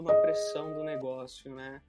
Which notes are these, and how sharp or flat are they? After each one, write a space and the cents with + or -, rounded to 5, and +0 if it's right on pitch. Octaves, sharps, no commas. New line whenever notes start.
G#4 +0 D#5 +0